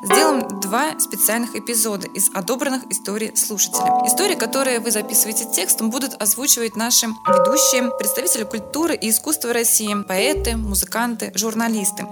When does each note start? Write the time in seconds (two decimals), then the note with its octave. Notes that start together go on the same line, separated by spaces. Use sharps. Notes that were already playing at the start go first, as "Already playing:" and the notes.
0.10 G4 G#4 C5 C#5 F#5 G5
3.73 A3 B3 D4 B4
5.01 C4
7.25 C5 C#5 A#5 D#6
9.87 D#6
10.18 G4
10.36 B1